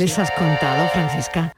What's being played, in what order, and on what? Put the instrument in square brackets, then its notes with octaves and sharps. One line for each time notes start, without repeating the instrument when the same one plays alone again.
[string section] A4 C5 D5 F5 F#5 A#5